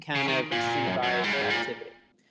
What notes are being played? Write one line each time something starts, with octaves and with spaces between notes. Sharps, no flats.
C#3
D#3
A#2
F#2
F#2
G#2
C#3
G#2
A#2